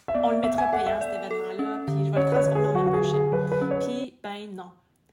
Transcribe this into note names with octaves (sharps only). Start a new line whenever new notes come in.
E5
B3 D5
B3 E5
G#5
A4 F#5
E5
D5
A4
C#4
D3
C#4 C#5
B4
C#5
D3
G#4
F#3 F#4
F#4
G#4
D3
G#4
F#3 B4
B4
C#4
C#5